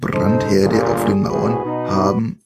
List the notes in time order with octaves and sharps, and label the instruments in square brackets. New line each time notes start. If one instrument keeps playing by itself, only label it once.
[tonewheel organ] G2 C#3 [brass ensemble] D#4 A4 C5
[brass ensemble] G1 A#2 [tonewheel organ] G3 G#4
[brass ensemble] C2 A2 G#4 [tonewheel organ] F#4 B4
[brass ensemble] B2 D#4